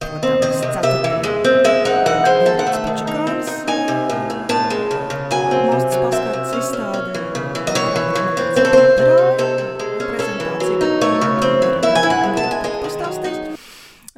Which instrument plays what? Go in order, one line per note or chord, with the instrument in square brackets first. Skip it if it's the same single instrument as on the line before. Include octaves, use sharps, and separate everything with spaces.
[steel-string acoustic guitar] D#3 D#5
C4
D#3 D#5
C3
C3 E5
E3
G#3
C4
G#3 E5
D#4 F#5
E3 F#5
G#3 C5
D#3 A4
F#5
A3
E5
D#3
D#4
C4
D#4
D#4 G#5
C3
A2
A2
A2 A5
G#3
C#3
C#3
F#3 G#5
C4
C3
F#3
C4 E5
C3
C#4
C#4
C#4
E3
C#3
E3
D#5
E3 C#5
E3
E3
C4
C4 C5
A4
C4 C5
C3
D#4
C3 A4
C3
G#3
C#4
C#4 A4
E3
F#3
D#4
A3 C#5
C#3
C4
E3
E4 E5
G#5
E4
F#5
G#3
A5
G#3
G#5
G#3 D#5
D#3
F#3
D#4